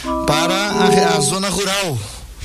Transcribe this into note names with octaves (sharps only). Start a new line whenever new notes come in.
C4 E4 D#5 B5 D6
F#3 A3 G4 G#4 F#5 B5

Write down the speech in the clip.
para a, a zona rural.